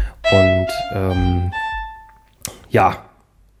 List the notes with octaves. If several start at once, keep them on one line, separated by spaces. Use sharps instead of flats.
E5
F5
G5
A5